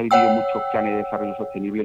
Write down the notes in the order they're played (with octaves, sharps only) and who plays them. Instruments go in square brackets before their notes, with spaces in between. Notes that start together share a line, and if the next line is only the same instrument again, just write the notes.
[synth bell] C#5 F#5 G5 E6